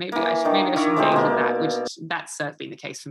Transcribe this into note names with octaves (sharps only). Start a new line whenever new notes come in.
E3 A#3
D#3 D4 D#4 C#6
D4 E4 A#4 C#6
F3 G#3 A3 C4
B2 A#3